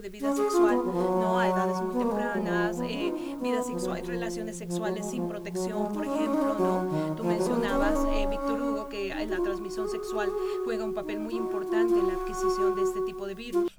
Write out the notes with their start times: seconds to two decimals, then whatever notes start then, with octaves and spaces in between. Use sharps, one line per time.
0.20 C#4
0.37 G#4
0.53 F4
0.69 B3
0.85 F#3
0.93 F3
1.01 F#3
1.92 B3
2.03 A#3
2.11 G#3
2.34 F#3
2.44 F3
2.76 B3
2.91 C#4
3.01 F4
3.08 D#4
3.23 C#4
3.40 B3
3.71 F3
3.80 F#3
3.91 F3
4.03 F3
4.66 F3
4.83 F#3
4.98 G#3
5.14 F3
5.52 F#3
5.73 G#3
5.94 D#4
6.05 C#4
6.15 D#4
6.26 C#4
6.34 D#4
6.42 C#4
6.58 F#3
6.90 D#3
7.21 F3
7.37 F#3
7.46 B3
7.54 A#3
7.69 C#4
7.82 D#4
7.95 C#4
9.13 D#4
9.29 F#4
9.37 F4
9.45 F#4
9.77 F#4
9.84 G#4
9.92 F#4
9.99 G#4
10.08 F#4
10.15 G#4
10.23 F#4
10.30 G#4
10.39 F#4
10.46 G#4
10.54 F#4
11.03 D#4
11.31 F4
11.36 F#4
11.68 F4
11.89 F4
11.99 F#4
13.53 F4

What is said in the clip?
de vida sexual, ¿no? A edades muy tempranas, eh, vida sexual, relaciones sexuales sin protección, por ejemplo, ¿no? Tú mencionabas, eh, Víctor Hugo, que la transmisión sexual juega un papel muy importante en la adquisición de este tipo de virus,